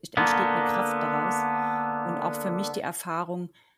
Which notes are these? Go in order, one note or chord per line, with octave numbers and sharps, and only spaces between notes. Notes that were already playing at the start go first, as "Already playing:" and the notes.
D3 A#3 B3